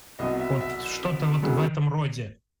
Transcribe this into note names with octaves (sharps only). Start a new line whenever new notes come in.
C2 B2 F#3 D#5
E5
E5
E1 E2 C#3 F#3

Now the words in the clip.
вот что-то вот в этом роде